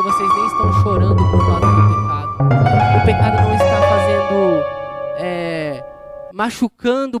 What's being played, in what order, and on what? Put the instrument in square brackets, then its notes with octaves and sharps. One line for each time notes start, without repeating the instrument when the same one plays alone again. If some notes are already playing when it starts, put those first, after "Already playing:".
Already playing: [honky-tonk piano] C#6
D6
C#6
[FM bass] F#2
G#2
F#2
G#2
F#2
[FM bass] F2 [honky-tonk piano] B5
[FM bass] F#2
[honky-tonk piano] C#6
[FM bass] F#2
[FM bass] G#2 [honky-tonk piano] D6
[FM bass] C#3
[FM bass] B2 [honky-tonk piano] F5
[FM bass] A2
[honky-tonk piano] F#5
[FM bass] G#2
[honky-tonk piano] G#5
[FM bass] G#2
F2
F#2
A2
G#2
[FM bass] F#2 [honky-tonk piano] G#5
[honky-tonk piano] C#5
D5